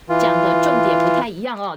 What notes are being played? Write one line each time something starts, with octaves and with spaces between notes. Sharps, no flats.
E3 F4